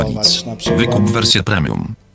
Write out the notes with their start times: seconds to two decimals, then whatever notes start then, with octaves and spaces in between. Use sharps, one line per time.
0.25 F2
0.66 C#2 A#2 D#3 E3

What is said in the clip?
Listonic. na przykład. Wykup wersję premium.